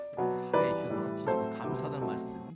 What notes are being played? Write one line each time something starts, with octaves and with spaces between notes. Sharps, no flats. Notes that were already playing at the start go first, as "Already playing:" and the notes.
Already playing: D5
B2 F#3 B3
F#2 E3 G3 B4 D5
A2 E3 G3
A2 F#3 A3 C4 A4 C5
D2 C3 G3 B3
B2 F#3 A3 C4